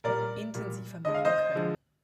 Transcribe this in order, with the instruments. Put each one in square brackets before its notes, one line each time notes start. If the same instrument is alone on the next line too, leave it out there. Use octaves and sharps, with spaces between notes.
[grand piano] A#2 G3 A#4 D5
A#2 G3
D3 G#3 D#5
F5
C5 D#5
D3 F3 G#3